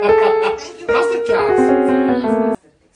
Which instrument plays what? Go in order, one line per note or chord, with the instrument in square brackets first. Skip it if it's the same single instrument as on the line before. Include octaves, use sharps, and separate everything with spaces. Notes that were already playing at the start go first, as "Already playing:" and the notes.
Already playing: [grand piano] G#4
A4
A#4
A#4
G#4
F#4
C4
C#4
C4
B3
A3
A#3